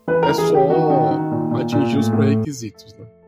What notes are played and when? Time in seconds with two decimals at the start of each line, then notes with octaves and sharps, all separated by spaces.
0.08 E3 B4
0.23 A#4
0.29 E3
0.38 G#4
0.49 E3
0.55 G4
0.69 D#3 F#4
0.90 D#3
1.11 D#3
1.31 A#2
1.51 A#2
1.72 A#2
1.92 A2
2.13 A2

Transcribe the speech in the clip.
é só atingir os pré-requisitos, né?